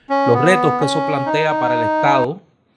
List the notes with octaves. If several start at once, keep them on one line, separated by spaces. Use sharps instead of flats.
C#4
B3
C#4
D#4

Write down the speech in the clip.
los retos que eso plantea para el Estado